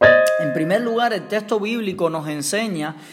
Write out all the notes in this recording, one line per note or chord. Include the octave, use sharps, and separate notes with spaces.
C5 D#5 G#6 A6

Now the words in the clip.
En primer lugar, el texto bíblico nos enseña